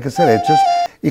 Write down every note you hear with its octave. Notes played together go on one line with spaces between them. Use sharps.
G5
F5
G5
F5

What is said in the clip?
que ser hechas. Y